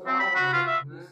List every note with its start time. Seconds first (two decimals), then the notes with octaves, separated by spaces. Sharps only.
0.07 C4
0.20 B5
0.35 F#4
0.53 F4
0.67 E5